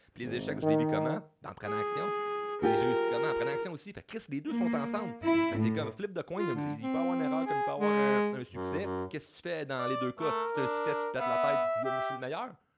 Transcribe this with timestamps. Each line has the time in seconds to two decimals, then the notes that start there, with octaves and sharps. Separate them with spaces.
0.22 G#1
0.63 D#3
1.66 G#4
2.62 F4 G4 G#4 A#4
4.48 A#3
5.23 E4
5.57 A2
6.37 F4
6.56 D3
6.82 C4
7.47 G#4
7.80 G#3
8.52 F#2
8.80 F#2
9.79 D5
10.19 A3 A#4
10.56 D4
11.19 B3 E5
11.85 G4 E5